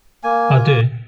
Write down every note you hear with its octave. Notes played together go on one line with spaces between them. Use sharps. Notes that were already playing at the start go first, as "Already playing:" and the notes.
A#3 G#5
F4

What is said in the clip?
啊，对，